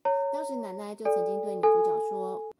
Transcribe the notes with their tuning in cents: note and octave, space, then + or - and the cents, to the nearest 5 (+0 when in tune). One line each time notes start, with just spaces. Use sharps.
C#5 +0 A#5 -30
A4 -5 D5 +0 G#5 -40
A4 +0 G#5 +0